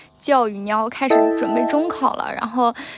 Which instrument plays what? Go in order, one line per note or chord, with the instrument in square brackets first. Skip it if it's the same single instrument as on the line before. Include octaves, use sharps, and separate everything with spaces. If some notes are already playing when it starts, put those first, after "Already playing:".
[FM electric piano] E4 A4 D#5 E5 G5 A5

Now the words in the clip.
教育，你要开始准备中考了，然后